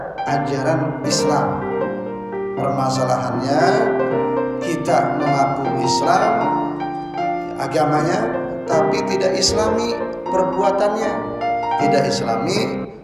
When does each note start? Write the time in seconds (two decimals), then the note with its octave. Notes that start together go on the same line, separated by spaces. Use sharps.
0.18 G5
0.27 C3 A#3 D4 F5
1.04 C3 G3 A#3 D4 D5
1.11 C5
1.19 A#4
1.27 C5
1.61 G4
1.71 A#4
1.80 A#2 G3 A#3 D4 C5
2.06 A#4
2.32 G4
2.57 C3 G3 D4 F5
2.95 D5
3.34 C3 F3 D4
3.60 G4
3.86 G4
3.99 C5
4.11 C3 A#3 D4 A#4
4.37 C5
4.62 D5
4.87 C3 F3 D4 F5
5.20 D5
5.26 F5
5.65 C3 F3 A#3 G5
5.83 A#5
6.03 G5
6.15 D5
6.22 F5
6.41 D3 F3 D4 A#5
6.80 G5
7.14 G5
7.17 F3 D4 F5
7.95 A#2 F3 C4 D5
8.22 D5
8.33 C5
8.66 A#4
8.72 C3 G3 A#3 D4 G4
8.91 A#4
9.10 G4
9.29 G4
9.48 F3 A#3 D4 A#4
9.66 C5
9.74 A#4
9.91 D5
10.00 C5
10.26 F3 C4 A#5
10.53 A#5
10.63 G5
11.02 A#2 A#3 D4 D5
11.41 F5
11.63 A#5
11.71 G5
11.79 C3 G3 A#3 F5
12.56 C3 G3 C4